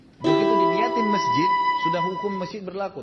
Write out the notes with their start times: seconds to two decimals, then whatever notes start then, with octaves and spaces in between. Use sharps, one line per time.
0.24 E4 G4 E5 B5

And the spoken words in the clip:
Begitu diniatin masjid, sudah hukum masjid berlaku.